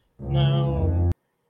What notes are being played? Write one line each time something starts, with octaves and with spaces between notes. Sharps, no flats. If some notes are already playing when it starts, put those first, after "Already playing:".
C#2
F2